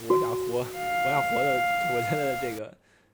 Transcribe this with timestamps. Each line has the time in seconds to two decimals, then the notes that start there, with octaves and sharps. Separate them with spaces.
0.10 F#4
0.77 F5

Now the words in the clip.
我想活，我想活的，就是我觉得这个